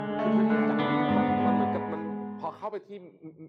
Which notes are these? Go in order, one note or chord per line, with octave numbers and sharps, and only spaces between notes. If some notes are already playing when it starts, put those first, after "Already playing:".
Already playing: D3 G#3
A3
D3
B3 D4
G#2
G#3